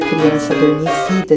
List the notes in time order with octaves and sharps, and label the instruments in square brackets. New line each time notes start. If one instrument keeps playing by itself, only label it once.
[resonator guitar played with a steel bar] D4 G#4 B4 G#5
B2 A3 D4
C#4 G#4 C5 D5
G4 C5 C#5 D#5 F5
F#3 A4 D#5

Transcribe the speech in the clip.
criança adormecida